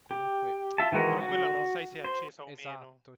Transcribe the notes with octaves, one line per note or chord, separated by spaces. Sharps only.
G4
F4 E5 A5
D#3 E3 G#3 F#4 A#4
F#4
C5